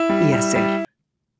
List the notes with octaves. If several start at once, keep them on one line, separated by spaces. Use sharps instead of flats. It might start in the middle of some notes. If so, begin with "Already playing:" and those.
Already playing: E4 E5
G3
G3
G3